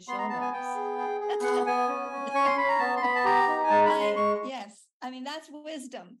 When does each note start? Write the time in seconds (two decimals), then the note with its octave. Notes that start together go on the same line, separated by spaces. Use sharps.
0.08 B3 C6
0.18 A#5
0.30 B3 A5
0.42 G#5
0.53 B3 G5
0.75 G#4
0.98 G#4
1.20 G#4
1.43 B3 F#5
1.66 B3 G#5
1.88 C#4
2.12 C#4
2.34 C#4 C#6
2.45 C6
2.57 C#4 B5
2.68 A#5
2.79 B3 A5
2.97 C6
3.02 B3 B5
3.15 A5
3.25 G4 A#5
3.48 D#4
3.63 G#5
3.70 G#3 A5
3.85 B5
3.92 G#3
4.00 C6
4.16 G#3 C#6